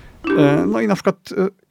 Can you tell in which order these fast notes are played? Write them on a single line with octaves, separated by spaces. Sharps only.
E4 D4 G4